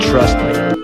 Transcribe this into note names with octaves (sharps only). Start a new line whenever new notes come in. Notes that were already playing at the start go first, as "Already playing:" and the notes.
Already playing: A2 A3 D4
F4
C4
A#2
F3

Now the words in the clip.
trust me,